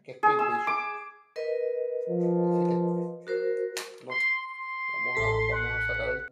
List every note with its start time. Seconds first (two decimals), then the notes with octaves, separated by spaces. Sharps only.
0.23 G#4
0.39 E6
0.67 D6
1.36 A#4 B4 D#5
2.09 F3
3.27 F#4 A#4 C5
4.10 C6
4.51 C6
5.15 A1 A4 B6
5.52 F#5